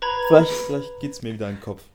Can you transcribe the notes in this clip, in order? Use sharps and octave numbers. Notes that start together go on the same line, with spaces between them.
B4 A#5 B5 G#6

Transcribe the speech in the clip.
Vielleicht, vielleicht geht's mir wieder in den Kopf.